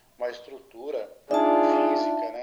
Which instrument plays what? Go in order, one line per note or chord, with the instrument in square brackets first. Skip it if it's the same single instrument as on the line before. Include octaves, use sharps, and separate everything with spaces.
[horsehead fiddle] D4 F4 [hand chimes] D#4 D5 [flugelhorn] G#4 [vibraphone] E5 A5